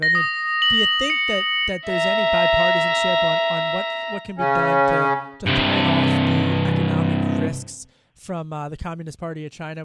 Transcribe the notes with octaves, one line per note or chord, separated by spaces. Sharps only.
A#6
D#6
F#7
C#7
E5 A#5
C#3 C#4
G2 C3